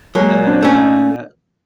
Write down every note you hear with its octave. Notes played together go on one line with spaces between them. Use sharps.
F#3 G#3 A#3
C4 D4
A3 C#4
D#4